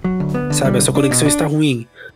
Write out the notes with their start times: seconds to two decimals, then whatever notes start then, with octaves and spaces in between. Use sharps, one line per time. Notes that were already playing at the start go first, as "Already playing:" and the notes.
0.04 F#3
0.20 D2
0.34 B3
0.50 D3
0.65 G3
0.81 C2
0.96 D4
1.11 B2
1.26 D4